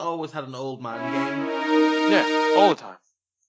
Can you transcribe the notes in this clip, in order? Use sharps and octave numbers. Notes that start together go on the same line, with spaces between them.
C#4 E4
D#4 A#4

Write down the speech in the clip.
always had an old man game. Yeah, all the time.